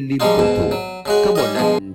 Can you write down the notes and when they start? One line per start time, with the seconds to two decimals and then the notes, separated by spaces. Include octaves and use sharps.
0.20 F3 G3 G#3 D#4 F4
0.39 G#2 B2
0.71 F#3
1.06 C#3 G#3 F#4
1.36 G3 C#4 D#5
1.56 B2 F3 G#3